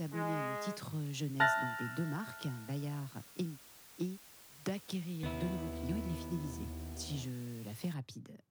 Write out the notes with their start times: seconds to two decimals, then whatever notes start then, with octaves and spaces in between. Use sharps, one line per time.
0.13 G#3
1.40 E5 A5 F6 F#6 A6 A#6
5.23 D#2 B3 E4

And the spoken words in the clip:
abonnés à nos titres jeunesse, donc des deux marques, hein, Bayard et Mi, et d'acquérir de nouveaux clients et de les fidéliser, si je la fais rapide.